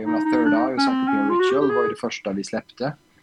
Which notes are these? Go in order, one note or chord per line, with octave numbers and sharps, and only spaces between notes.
D#4
D#4
D4
D#4
C#4
C4
C#4
F4
F#4
G4
G4
G#4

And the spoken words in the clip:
Jag menar, Third Eye och Cyclopean Ritual var ju det första vi släppte.